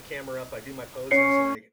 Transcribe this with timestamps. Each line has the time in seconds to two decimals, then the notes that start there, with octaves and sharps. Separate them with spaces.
1.11 C#4 C#5 C7 C#7